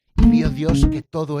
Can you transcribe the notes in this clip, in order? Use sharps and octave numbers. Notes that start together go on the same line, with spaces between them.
A3 A#3
C4
C#3
D#4